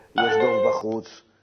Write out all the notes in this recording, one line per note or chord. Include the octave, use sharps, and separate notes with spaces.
F#5
A4
C5